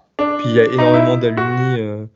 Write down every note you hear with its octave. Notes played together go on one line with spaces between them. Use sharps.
D4
D#4
E4
F#4